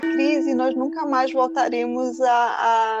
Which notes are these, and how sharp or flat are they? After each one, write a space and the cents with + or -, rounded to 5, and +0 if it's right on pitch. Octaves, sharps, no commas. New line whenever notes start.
E4 -10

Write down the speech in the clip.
crise nós nunca mais voltaremos a,